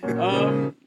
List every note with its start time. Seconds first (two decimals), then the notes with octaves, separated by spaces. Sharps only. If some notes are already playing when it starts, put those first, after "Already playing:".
0.03 A#2 F#3 A#3 C#4
0.32 C#3 F3 A#3 D#4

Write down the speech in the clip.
um,